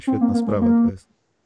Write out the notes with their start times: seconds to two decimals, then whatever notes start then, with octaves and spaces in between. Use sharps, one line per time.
0.07 C4
0.21 A#3
0.34 A#3
0.47 G#3
0.61 A#3